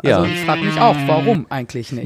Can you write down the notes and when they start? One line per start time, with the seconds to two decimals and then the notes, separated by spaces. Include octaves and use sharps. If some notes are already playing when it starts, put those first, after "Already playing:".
0.24 F3
0.43 E3
0.61 D#3
0.80 D3
0.98 C#3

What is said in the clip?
Also ja. ich frage mich auch, warum eigentlich nicht?